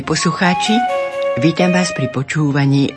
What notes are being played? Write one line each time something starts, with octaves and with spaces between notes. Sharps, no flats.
C#6
G#5
F#5
C#5
C#5
D#5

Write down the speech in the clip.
poslucháči, vítam vás pri počúvaní